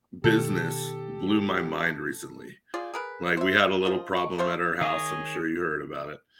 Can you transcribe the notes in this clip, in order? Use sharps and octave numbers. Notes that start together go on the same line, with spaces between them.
B2 D#3 G4 A4
F4 G#4 D5
G#4 A#4 B4
C5 E5
F3 F4 D#5
C#6
A3 C5 F5
D#3 G#4 C#5 D#5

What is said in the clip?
business blew my mind recently. Like we had a little problem at our house i'm sure you heard about it.